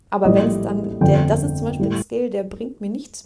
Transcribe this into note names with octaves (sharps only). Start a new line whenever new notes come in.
A#1 A2 G3 D#5
G1 F2 D3 F3 G5
A2 G3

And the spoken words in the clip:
Aber wenn es dann, der, das ist zum Beispiel ein Skill, der bringt mir nichts